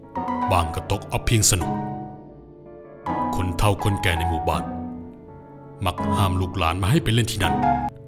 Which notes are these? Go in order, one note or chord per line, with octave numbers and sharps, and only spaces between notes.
F2 F3 B3 A#5
B5
F#5 A#5
C#3 G#3 D#4 F#5 A#5
F2 F3 B3 D#4 G#5 B5
G#5 B5
G#5
F#5 A#5
F2 F3 B3 D#4
F#2 D#3 G#3 C#4 G#5 B5
C#2 C#3 F3 B3 D#4 F#5 A#5
F5 G#5